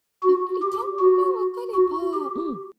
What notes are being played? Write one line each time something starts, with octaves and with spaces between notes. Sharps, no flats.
F#4
G4
F#4
F#4
G4